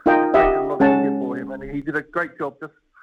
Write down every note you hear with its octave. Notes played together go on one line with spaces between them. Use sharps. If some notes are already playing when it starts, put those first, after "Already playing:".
D#4 F4 A#4 D#5 G5
G4 D#5 E5 F#5
G#3 C#4 F#5 A5